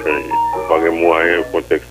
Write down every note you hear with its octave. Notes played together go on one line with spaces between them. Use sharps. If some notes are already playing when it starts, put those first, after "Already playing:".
Already playing: D#4 A#4 C#5
B5
A#5
F#4 A#4 C#5 G#5
F#5
E5
E5
C#4 E4 B4 E5
D#5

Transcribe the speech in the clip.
changer. Pas de moyen, le contexte